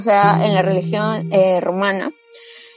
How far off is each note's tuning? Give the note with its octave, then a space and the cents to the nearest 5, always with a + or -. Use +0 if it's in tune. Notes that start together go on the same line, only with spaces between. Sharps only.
E3 +0 G4 +0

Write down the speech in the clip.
sea, en la religión eh, romana.